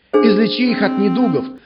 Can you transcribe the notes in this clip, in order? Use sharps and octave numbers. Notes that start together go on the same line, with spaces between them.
D4 G#4 C5
C4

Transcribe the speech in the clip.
Излечи их от недугов.